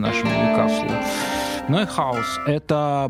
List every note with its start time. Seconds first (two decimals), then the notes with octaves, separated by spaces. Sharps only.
0.06 A#3 F4
0.25 G3 A3 D4 G#5 A#5
0.88 G3 G#3 C4
1.20 G3 F5 A#5
2.12 D5 E5 F5